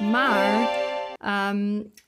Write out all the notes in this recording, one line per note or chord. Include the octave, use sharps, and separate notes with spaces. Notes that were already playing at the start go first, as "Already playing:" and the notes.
Already playing: D4 F4
C4 G4 D5 F5 A5